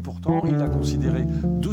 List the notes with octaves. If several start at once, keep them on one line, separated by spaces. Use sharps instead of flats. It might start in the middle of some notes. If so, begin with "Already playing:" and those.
Already playing: F2
E3
E3
D3
D2 C#3
E3
F3